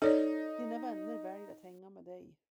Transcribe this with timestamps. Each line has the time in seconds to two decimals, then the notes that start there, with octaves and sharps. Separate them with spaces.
0.02 D#4 A4 C#5 D5